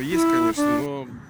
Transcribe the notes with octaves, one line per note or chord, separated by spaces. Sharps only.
E4
D4